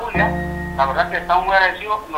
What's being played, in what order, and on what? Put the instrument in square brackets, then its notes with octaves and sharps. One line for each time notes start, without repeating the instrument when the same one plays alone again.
[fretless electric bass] D2 [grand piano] F3 A#6